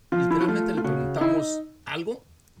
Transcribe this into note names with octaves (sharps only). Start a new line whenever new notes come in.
F3 F4
E4
F#4
A3 F4
F4
C#3 F#4
D#4 E4